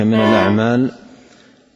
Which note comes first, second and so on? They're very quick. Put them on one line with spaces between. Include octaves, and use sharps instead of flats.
A3 G3 F4 D4